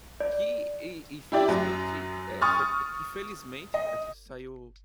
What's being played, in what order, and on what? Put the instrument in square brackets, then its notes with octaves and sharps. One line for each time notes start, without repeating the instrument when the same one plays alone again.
[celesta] D5
[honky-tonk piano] E4 G4 D5
F#2 F#3
C#6 D#6 F6 A6
D#5